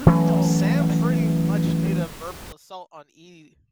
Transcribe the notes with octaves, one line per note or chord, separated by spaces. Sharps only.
E3 F#3 A3 C#4